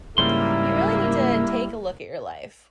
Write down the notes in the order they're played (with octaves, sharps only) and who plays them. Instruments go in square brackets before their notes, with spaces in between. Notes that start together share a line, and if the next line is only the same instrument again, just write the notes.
[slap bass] G#2 C#3 [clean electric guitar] G3 C6 [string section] A#3 [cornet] E4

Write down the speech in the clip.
you really need to take a look at your life.